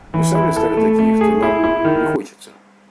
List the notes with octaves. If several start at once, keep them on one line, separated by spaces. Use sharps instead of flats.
E3
E4
A4
A3
A3
G#4
E4
E4
D#3